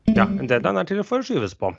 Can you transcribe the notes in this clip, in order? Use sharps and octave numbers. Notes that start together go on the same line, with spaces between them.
A3
G3